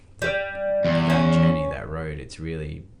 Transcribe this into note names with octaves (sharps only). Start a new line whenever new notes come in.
G3
E2
C#4